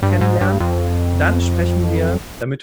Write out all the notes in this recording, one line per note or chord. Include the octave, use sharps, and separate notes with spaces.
G2
G#2
G2
F2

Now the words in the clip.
kennenlernen. Dann sprechen wir, damit